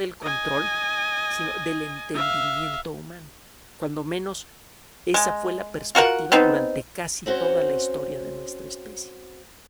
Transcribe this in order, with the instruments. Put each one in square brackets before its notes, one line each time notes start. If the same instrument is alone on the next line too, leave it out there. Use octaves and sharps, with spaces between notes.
[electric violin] D#5 G#5
E5 F5
[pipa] G#3
F4 F#4 A#4 F#5
B3 C4 D#4
[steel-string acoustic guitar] C4 C#4 F#4 C5